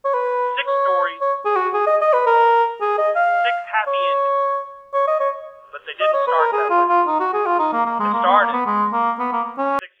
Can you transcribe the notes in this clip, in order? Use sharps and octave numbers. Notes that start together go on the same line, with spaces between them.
C#5
B4
C#5
C#5
G#4
F#4
G#4
D#5
D#5
B4
A#4
G#4
D#5
F5
C#5
C#5
D#5
C#5
D#5
C#5
B4
A#4
G#4
F4
F4
D#4
F#4
G#4
F4
D#4
A#3
A#3
G#3
A#3
B3
A#3
B3
G#3
A#3
B3
A#3
C#4